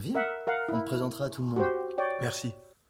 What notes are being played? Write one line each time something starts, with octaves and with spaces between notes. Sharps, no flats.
A#4 E5 F#5
A#4 F5 F#5
E4
F#4 G4 C5
C#5 D5 G5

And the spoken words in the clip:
Viens, on te présentera à tout le monde. Merci.